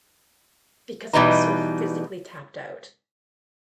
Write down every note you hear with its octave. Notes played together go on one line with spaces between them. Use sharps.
B2 E3 G3 D#4 B4 A#5